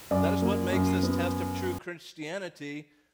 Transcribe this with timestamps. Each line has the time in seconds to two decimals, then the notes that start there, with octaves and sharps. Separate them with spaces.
0.11 F#2 D5
0.42 A#3
0.72 F#2
1.03 B3